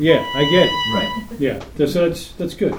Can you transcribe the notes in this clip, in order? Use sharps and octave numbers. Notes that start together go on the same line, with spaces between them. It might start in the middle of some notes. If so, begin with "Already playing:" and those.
B5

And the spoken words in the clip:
Yeah, I get it. Right. Yeah, So that's that's good.